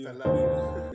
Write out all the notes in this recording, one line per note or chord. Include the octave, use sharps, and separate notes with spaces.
D#2 C5